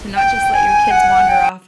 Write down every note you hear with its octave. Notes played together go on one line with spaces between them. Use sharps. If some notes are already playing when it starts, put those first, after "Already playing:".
G5
G#5
F#5
G5